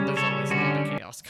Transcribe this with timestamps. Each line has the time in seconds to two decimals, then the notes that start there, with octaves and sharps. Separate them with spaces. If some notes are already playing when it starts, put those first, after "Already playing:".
Already playing: C#3 G3 C#4
0.17 A4 C#5
0.51 D3 G3 C#4 F#4